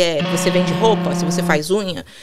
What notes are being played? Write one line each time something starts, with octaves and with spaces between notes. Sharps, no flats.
F3 C#5